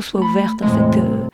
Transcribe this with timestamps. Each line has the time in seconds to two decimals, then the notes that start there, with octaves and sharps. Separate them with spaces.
0.18 A3 B5
0.62 E2 A2 C3 G#3 A3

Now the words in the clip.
soit ouverte en fait.